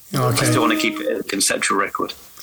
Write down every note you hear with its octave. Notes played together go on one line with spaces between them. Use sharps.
G3
A4
C#4
D#4